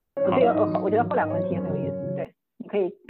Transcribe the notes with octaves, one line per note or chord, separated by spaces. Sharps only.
G#2 C#4 C#5
C4 C5
F#3 C#4 C#5
E4 E5
G#2 D#4 D#5
F#3
G#2
F#3
G#2 D#5
F#3 C#5
C5
F#2
C#4 C#5
C#3 F#3
F#2
C#3 F#3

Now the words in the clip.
我这个呃，我觉得后两个问题很有意思，对，你可以